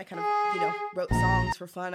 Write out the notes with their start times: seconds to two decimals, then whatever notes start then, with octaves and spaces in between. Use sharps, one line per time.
0.17 G#4
1.11 A#1 A#5